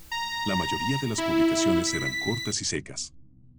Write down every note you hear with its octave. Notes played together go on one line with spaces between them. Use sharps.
A#5
E4
B6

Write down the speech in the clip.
La mayoría de las publicaciones eran cortas y secas.